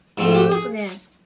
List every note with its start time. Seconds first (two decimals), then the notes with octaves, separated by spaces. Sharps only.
0.17 G#2 F3 A3 C4
0.35 G4
0.52 G#4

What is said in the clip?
このノートね、